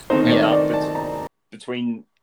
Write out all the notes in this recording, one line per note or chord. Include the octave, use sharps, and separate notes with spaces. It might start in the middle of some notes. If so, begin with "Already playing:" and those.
D#3 A3 C4 D#4 C5
D5
D5
A5
A#5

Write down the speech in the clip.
yeah, that bet- between